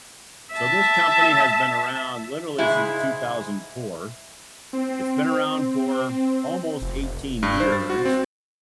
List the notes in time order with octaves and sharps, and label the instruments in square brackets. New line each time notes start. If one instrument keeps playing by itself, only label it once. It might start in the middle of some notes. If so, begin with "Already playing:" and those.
[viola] E5 A5
[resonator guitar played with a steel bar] G#2 C#3 G#3 E4
[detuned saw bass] C4
F1
[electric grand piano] G2
C5
A6
F#4
C4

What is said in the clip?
So this company has been around literally since 2004. It's been around for almost 18 years.